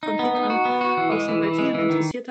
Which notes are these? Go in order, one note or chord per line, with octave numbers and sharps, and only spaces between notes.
D#4
B3
D#4
F#4
B3
F#4
E3
G#3
E3
E3
G#3
E3
D#3